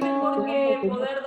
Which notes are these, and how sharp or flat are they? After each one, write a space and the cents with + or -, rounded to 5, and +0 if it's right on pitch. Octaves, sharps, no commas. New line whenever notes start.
C#4 -10